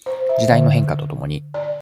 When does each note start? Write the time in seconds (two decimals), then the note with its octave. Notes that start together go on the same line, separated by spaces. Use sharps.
0.06 C5
0.29 E5
0.51 D3
1.54 D5